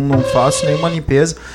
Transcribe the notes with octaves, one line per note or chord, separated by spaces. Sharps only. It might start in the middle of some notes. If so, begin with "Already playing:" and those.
A2 C5 C#5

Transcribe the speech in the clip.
não faço nenhuma limpeza.